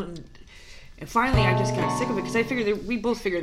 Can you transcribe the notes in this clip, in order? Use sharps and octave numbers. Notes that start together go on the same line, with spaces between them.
B2 G#3 A3
D3 F#3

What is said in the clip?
And, and finally, I just got sick of it because I figured that we both figured